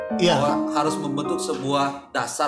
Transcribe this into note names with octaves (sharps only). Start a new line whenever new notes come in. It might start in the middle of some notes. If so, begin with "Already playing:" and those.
Already playing: A#4 C5 D#5
A3 D5 F#5
F#5 A5
D6
D#4 A5 C6
G3 A#5 D6
F#4 C6 D#6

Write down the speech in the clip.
iya Bahwa harus membentuk sebuah dasar